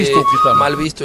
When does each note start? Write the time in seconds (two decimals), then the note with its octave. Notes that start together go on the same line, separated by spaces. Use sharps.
0.13 C#6
0.25 C#6
0.35 D#6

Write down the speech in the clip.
visto un gitano. Mal visto,